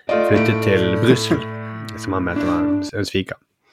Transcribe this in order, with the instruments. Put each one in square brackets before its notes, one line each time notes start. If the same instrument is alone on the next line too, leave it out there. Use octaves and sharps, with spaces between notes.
[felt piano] A3 F4 D#5 [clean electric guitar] D5
[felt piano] A2 A3 D7
[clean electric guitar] D4